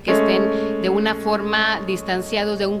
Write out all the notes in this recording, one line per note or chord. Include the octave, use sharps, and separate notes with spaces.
G#3 A3 C#4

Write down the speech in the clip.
que estén de una forma distanciados de un